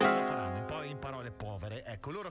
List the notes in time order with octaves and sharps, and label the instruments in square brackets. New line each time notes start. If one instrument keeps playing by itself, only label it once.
[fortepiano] G#3 F6 [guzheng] C4 F#4 E5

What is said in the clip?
cosa faranno? In, poi in parole povere, ecco, loro